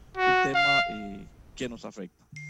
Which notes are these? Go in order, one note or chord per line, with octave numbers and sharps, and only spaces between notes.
F#4
F5